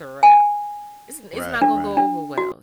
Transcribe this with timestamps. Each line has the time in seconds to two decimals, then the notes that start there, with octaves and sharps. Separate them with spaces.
0.23 G#5
1.62 D4
1.97 D4
2.38 F#4